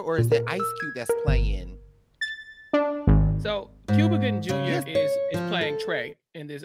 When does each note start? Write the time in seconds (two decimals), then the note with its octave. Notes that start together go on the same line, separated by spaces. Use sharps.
0.18 A#2
0.32 A#4
0.60 E6
0.80 G#6
1.09 A#4
1.28 G1
2.21 A6
2.73 D4
3.07 G#1
3.88 G#2
4.49 C#3
4.95 C#5
5.34 F3
5.61 A4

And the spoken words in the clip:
or is it Ice Cube that's playing? So Cuba Gooding Jr. Yes. is is playing Trey in this.